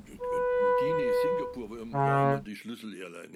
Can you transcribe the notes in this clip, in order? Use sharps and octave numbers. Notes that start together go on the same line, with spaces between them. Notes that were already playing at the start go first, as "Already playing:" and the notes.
B4
C#3